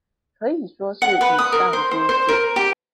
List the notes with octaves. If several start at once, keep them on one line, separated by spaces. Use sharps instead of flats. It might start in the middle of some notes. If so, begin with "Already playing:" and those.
F#5
B4
D#6
A#4
C5
C5
C5
A#4
G4